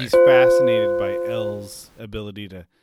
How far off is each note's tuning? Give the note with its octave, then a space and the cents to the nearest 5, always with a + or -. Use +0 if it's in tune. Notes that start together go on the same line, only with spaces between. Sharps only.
F4 +0 C5 -20